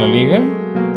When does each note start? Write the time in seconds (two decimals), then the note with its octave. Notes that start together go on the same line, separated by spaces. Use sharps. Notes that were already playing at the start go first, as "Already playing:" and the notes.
Already playing: B2 F#3 G#3 A#3
0.30 A3
0.75 B2 F#3 A#3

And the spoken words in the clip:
la liga.